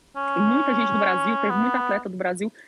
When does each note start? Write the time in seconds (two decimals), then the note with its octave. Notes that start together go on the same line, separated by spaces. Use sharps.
0.16 C#4
1.50 B3